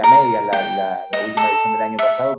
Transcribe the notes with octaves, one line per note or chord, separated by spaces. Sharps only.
A#4
G5
D#5
A4
E5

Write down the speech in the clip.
a medias, la, última edición del año pasado,